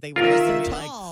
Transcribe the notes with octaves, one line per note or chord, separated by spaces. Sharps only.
D#3 F4 A#4 E5